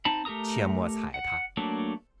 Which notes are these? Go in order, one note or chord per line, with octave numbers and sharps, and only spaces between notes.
C4 D#4 A5 B5
A3 G4 A#4 A#5 D#6
F#5
F#3 A3 A#3 D4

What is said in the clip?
切莫踩他。